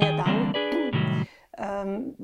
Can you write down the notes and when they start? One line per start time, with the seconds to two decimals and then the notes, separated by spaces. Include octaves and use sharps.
0.02 D#3 G#4 G5
0.26 D3 E3 G3 A#3 C4 D4
0.54 D4 G#4 B4 D5
0.93 A2 C3 D#3 F#3 G3